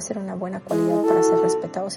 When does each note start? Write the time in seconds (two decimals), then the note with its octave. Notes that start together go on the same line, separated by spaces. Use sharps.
0.70 G#3 E4
1.04 F#4 A4